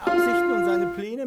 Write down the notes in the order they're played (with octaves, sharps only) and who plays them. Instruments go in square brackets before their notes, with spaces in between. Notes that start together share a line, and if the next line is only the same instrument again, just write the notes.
[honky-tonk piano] F4